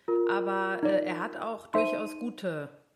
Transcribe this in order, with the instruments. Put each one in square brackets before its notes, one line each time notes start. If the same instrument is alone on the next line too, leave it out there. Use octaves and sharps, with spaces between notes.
[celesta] F4 A#4
[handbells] D#4 D5
[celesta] D#4 D#7 [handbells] C5 E5 C6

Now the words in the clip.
aber äh, er hat auch durchaus gute